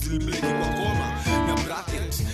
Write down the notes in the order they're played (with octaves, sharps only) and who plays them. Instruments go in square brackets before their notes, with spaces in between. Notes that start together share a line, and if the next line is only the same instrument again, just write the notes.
[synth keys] D#4
[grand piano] D3 A#3 [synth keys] G4 A4 G5 [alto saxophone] G#5
[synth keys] G#2 A#3 [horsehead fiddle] D4 E4 [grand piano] D7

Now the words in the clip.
zilibleki kwa koma. Na bracket